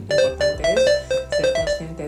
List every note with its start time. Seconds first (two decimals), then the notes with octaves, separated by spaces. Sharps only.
0.11 D5
0.18 C5
0.41 D5
0.64 E5
0.77 C5
0.87 D5
1.10 C5
1.32 D5
1.44 C5
1.55 E5
1.67 D5